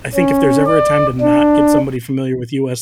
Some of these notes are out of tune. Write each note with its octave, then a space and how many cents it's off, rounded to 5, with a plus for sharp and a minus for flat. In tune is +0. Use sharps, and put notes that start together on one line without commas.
C#4 -5
D5 +25
D4 +15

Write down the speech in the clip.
I think if there's ever a time to not get somebody familiar with U.S.